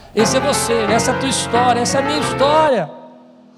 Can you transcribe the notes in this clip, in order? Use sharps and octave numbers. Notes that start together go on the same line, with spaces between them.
F2 C3 F3 A3 C#4 G#4
G4
G#4
A4
C#5
G4
F#2 C#3 E3
A#4
B4
C5
A2 F#3 B3 D4
C#5
G#4
A4
A#4
C#2 C3 F3
A4
A#4
C#5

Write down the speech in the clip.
Esse é você, essa é a tua história, essa é a minha história.